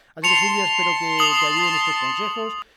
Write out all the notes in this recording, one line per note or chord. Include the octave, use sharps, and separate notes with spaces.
A5 C6 C#7 F7
D#6 F#7